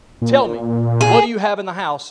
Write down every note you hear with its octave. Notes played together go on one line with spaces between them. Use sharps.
A#2
G#4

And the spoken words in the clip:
Tell me, what do you have in the house?